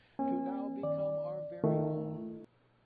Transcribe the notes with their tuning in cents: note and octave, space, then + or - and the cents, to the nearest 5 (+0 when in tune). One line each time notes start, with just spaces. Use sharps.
A#3 +35 C#4 -35 G#5 -25
D#3 +0 D5 +0
D#3 +0 A3 +0 F4 -45